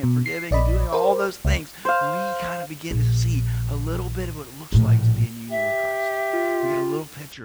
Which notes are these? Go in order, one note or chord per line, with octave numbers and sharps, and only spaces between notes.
B2
C7
A#1 D5 D#5 B5
A#4 C5
C#2
C5 F5
A#1
A#1 A2
G4 E5
F4